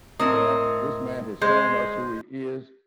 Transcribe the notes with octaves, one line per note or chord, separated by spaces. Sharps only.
A2 C4 A#4 D#5
G#3 C5